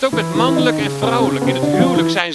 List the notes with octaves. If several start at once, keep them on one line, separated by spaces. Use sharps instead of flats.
E3 E4
E3 E4
E4
D#3 D#4
C#3 C#4
C3 C4
C4
C#3 C#4
B3
C3 C4
D3 D4
F#4
F3 F4
E3 E4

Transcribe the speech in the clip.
het ook met mannelijk en vrouwelijk. In het huwelijk zijn